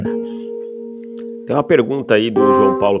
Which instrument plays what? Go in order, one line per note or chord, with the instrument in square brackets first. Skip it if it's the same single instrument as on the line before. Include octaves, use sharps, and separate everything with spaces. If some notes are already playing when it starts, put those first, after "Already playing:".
[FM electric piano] A#3 G#4 A#4
[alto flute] C4 [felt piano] G4